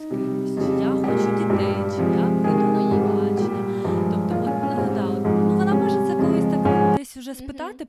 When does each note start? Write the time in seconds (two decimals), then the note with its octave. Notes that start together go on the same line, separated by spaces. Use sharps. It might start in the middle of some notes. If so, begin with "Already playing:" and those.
Already playing: D#4
0.11 C3 G3
0.57 F2 C#3 G3
1.04 A#2 G#3 G4
1.50 G2 G3
1.98 C3 F3 G#3
2.44 C3 D#3 G#3 G#4
2.91 G#2 G3
3.37 A#2 G3 G4
3.85 G2 F3 G#3
4.31 A#2 G#3 F4
4.47 C#4
4.63 C#4
4.77 G#2 G3 C4
5.25 G#2 F3 G#3
5.71 C3 G3 C#4
6.19 F2 C#3 F3 G#3
6.65 G#2 F3 G#3 C#4